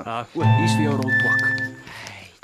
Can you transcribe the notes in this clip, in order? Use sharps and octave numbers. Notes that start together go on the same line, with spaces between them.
A2 C3 A5
A6